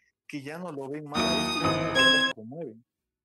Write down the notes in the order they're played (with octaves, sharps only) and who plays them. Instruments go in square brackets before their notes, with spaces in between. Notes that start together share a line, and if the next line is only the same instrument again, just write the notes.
[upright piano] D#2 F#3 E4 [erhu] D#6
[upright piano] G#1 E3
[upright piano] C4 C6 E7 [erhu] G#6